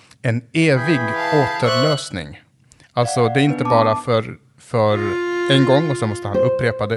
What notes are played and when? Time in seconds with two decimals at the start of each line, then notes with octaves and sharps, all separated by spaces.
0.76 E3 G#4 G5 B5
1.15 F5 A5
1.63 C5 D5 E5 C#6 F#6
3.03 D5 F5 F#5
3.47 B3 D4 D#4 B4
3.65 A5 D6
4.92 F4
6.34 C5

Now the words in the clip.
en evig återlösning. Alltså det är inte bara för, för en gång och sen måste han upprepa det,